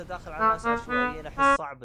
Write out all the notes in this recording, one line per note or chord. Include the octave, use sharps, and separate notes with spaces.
A3
A#3
B3
C#4